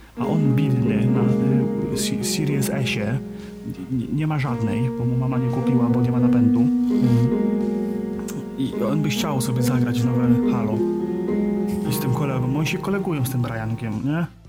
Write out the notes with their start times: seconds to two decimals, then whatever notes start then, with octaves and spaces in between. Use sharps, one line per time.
0.17 A#3
0.23 G#3
0.43 C#3
0.64 F#3
0.86 G#3
1.07 A#3
1.15 G#3
1.22 A#3
1.50 A#3
1.92 G#3
2.20 F#3
2.49 G#3
4.47 A#3
5.33 A#3
5.53 A#3
5.61 B3
5.89 B3
6.18 B3
6.90 G#3
7.03 A#3
7.24 F#3
7.32 G#3
7.60 F#3
8.73 G#3
9.15 A#3
9.58 B3
10.00 A#3
10.13 B3
10.25 A#3
10.43 G#3
10.72 F3
10.99 F#3
11.28 G#3
11.56 F#3
11.85 D#3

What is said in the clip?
a on bidny na y, Series S-ie nie, nie ma żadnej, bo mu mama nie kupiła, bo nie ma napędu. Mhm. I on by chciał sobie zagrać w nowe Halo. I z tym kolegą, bo oni się kolegują z tym Briankiem, nie?